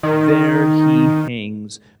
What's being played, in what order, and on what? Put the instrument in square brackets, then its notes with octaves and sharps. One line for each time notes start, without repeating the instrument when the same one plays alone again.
[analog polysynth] D#3